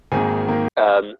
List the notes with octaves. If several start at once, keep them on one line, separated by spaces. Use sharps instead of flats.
G#1 G#2 D#3 A#3 G#5
D#3 A#3